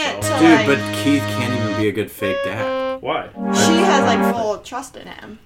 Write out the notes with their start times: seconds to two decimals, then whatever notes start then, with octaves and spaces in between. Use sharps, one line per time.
0.21 G#2 D#4 D#5
2.22 C#5
2.58 C4
3.36 G3 A#3 C#4